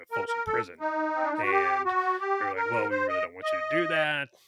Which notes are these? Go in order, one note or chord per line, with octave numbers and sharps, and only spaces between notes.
A#4
A#4
A4
D#4
C4
D4
D#4
F#4
G4
F#4
G4
A#4
C5
D#5
D#5